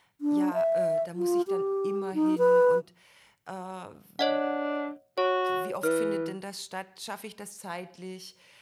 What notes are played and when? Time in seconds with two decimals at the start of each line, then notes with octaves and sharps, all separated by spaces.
0.21 D4
0.54 E5
1.16 F4
1.47 G4
2.14 D#4
2.38 B4
4.19 D4 C#5 D#5 F#5
5.18 F#4 C#5
5.83 E3 F6